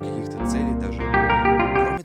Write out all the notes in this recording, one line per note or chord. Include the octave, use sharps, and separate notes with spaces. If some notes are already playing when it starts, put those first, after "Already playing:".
Already playing: G2 D3 F3 D4 G4
C2 A#2 A#3
C2 A#2 A#3
G4
A#4
G4
C2 C3 G3 F4
G4